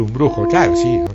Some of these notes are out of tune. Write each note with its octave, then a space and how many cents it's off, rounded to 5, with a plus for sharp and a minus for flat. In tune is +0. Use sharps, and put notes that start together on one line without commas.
F4 -35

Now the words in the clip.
un brujo? Claro, sí, ¿no?